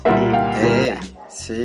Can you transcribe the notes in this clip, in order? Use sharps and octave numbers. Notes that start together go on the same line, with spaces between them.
A#2 G3 A#3 E5 F#5
F5 G5
A#2 G3 A#3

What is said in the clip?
Y Eh, ya, sí.